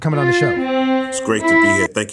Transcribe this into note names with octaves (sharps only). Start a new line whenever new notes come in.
F4
C4
E4